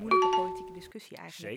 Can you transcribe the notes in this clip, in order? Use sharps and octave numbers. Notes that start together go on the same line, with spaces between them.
F#4
A5
A5